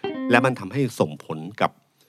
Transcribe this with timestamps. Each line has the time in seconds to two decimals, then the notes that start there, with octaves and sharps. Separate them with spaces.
0.04 G4
0.09 D#4
0.14 C4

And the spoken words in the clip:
และมันทำให้ส่งผลกับ